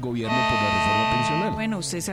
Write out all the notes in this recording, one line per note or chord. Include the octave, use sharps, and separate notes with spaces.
A3 D#5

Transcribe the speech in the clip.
gobierno por la reforma pensional. Bueno, usted se